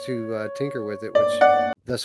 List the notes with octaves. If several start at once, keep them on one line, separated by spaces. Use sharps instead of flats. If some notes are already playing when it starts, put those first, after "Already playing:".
Already playing: C#5
D5
D5 F#5